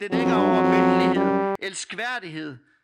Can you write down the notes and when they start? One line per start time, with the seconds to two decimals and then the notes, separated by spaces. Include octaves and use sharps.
0.12 F2 F#3
0.24 F2
0.38 G2
0.50 F2
0.64 F2
1.15 F#2 G3